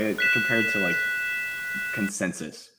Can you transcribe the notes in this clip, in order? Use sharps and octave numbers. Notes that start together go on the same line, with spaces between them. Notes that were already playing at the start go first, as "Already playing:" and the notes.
F#6 B6 E7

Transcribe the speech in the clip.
uh, compared to like consensus